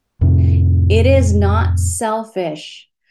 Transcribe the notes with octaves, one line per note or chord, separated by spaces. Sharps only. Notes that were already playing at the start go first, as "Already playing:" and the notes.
F2 A2 C3